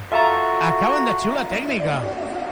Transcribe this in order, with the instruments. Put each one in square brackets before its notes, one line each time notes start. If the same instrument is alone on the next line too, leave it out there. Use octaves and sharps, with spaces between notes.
[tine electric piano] F4 A4 A5 [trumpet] F#4 [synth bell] E5 A#5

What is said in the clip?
Acaben de xiular tècnica.